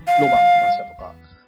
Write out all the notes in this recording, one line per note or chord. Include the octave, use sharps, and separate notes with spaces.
F5